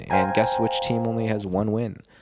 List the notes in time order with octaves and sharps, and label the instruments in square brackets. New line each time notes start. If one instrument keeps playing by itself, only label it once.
[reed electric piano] C5 F5 G5 G#5 A#5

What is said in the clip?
And guess which team only has one win?